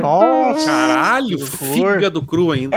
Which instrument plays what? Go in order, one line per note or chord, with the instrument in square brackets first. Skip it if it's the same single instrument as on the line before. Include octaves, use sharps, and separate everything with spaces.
[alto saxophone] E4
D#4
C#4
D#4